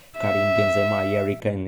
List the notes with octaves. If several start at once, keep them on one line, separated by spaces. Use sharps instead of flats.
E5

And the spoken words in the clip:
Karim Benzema e Harry Kane.